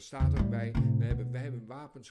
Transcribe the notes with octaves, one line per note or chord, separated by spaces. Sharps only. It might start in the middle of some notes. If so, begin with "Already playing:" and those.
E2 C#3
A2 G3
A2 C3
B2